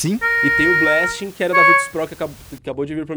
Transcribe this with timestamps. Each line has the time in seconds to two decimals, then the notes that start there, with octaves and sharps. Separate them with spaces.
0.23 A#4
1.53 C#5